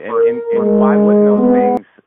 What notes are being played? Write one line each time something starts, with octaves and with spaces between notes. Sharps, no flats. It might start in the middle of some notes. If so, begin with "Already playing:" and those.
A#4
G#3
B3